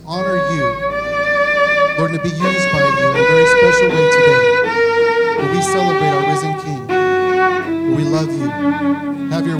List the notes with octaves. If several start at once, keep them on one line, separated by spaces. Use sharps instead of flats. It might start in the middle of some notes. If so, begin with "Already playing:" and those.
C#5
D5
C#5
B4
B4
A#4
G4
F#4
E4
D4
C#4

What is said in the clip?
honor you, Lord, and to be used by you in a very special way today, where we celebrate our risen King, where we love you. Have your